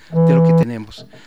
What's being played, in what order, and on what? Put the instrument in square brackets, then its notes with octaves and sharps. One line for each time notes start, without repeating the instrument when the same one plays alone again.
[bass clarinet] E3